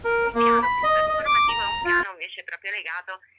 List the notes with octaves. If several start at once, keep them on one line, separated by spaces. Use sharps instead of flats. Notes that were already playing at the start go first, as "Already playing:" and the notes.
A#4
A#3
B5
D#5
D#5
D6
A#5
F4